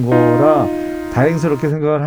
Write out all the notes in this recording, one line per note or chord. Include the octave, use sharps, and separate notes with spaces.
D#4 F4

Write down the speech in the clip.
거라 다행스럽게 생각을